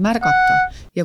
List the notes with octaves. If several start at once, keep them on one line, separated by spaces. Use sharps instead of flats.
F#5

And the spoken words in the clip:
märgata. ja